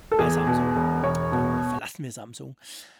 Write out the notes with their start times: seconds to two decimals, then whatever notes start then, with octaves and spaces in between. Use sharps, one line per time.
0.12 A4
0.19 E2 G#4
0.47 B2
0.76 E1
1.03 E1 C#5
1.32 B2